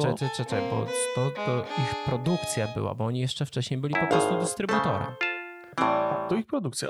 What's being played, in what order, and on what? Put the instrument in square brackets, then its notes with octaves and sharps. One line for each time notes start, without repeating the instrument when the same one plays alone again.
[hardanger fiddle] A4 G#5
A#3 C4
B4
G#3
D4 G#4
D#5 G#5
[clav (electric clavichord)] F#2 E4
[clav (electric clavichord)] G#1 A2 [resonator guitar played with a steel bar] G#4 C5 F5
[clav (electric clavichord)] C#3 A3 [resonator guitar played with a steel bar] A4 C5
[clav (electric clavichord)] F4 A5
[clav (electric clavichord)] A2 E3 [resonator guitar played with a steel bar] G3 C4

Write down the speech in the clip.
czekaj, czekaj, bo to, to ich produkcja była, bo oni jeszcze wcześniej byli po prostu dystrybutorem. Tak, to ich produkcja.